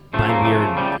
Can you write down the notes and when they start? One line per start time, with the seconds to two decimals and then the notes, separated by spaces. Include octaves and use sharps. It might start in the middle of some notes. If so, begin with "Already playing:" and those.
0.13 C#3 F3 A3
0.29 A#3
0.45 C#3 F3 A3
0.77 C#3 F3 G3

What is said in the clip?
my weird